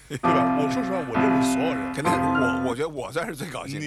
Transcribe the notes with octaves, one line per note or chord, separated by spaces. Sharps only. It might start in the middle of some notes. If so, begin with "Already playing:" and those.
C2 C3 F3 D6
C2 C3 F3
F2 C3 F3 C6
F6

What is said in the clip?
对吧？我说实话，我认识所有人， 可能我我觉得我算是最高兴的。